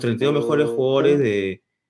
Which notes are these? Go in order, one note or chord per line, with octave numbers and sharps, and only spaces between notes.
G#2
A#2
D#3
F3